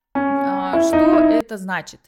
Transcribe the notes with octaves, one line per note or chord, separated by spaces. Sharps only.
C#4
E4
D#4
E4